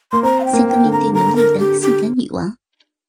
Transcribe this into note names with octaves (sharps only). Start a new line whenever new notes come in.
A#3 C6
C4 A#5
F5
G5
A#3
G5
D3
A#5
D3 A#5
A#4
G4
G4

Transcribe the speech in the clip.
像个面对奴隶的性感女王，